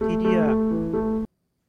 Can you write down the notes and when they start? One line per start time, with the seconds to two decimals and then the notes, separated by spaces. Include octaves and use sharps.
0.01 A3
0.25 A3
0.47 A3
0.71 E3
0.93 A3